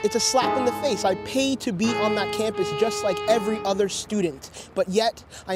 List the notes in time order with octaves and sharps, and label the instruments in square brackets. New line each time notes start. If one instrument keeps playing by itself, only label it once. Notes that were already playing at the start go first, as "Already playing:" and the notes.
Already playing: [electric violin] A4
[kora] G#2 G#3 B3 E4
[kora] A2 E3 A3 [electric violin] G#4
[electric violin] G#4
[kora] D3 F#3 A3